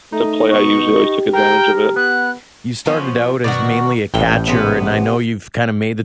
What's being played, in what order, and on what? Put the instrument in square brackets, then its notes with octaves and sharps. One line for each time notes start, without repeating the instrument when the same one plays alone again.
[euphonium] A3 [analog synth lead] D#4
[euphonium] B2 [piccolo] C#6
[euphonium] G4
[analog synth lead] A#4 [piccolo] G5
[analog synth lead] B3 [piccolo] F#6
[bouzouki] F3 B3 C#4
[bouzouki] B2 D#3 F#4 [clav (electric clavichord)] D5
[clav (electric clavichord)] A1 A2 [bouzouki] G5
[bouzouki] C3 E3 B3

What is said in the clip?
to play, I usually always took advantage of it you started out as mainly a catcher, and I know you've kind of made the